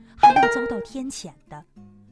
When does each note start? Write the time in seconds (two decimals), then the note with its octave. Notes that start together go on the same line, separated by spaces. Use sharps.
0.23 G#5
0.30 C5
0.36 G5
0.43 A#4